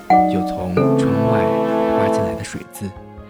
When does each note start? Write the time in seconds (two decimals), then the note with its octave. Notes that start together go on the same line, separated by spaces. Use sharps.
0.10 F#3 D#4 D5 F#5
0.77 C#3 E3 A3 C4 A4